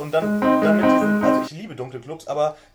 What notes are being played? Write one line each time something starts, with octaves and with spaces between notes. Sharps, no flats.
G#3
C4 D#4
G#3
C4 D#4
G#3
C4 D#4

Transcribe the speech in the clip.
Und dann, dann mit diesen, also ich liebe dunkle Clubs, aber